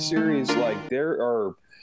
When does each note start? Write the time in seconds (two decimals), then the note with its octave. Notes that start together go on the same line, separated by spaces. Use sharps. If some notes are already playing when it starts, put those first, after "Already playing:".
Already playing: D#3
0.16 A3
0.48 D4 F4 A#4